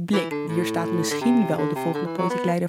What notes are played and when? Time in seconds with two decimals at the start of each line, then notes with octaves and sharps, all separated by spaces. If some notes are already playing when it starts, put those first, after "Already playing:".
0.13 E3
0.31 D3
0.49 A2
1.11 D3
1.21 C3
1.58 D3
1.76 C3
1.94 D3
2.05 E3
2.18 F#3
2.30 B3